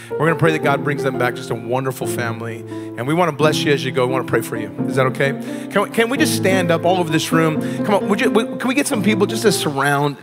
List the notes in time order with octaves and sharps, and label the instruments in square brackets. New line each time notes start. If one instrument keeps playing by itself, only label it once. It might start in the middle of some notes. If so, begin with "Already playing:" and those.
Already playing: [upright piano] A#2
A#4
A4
G4
C3 E3 A4
G4
F4
A2 F3 F4
E4
C3 E3
E4
E4
D4
C3 F3 A#3
A3
A#3
D4
A2 E3 A#3
C4
E4
E4
C4
C3 F3 A#3
C4
A#3
C4
A#2 F3 D4
E4
F4
G4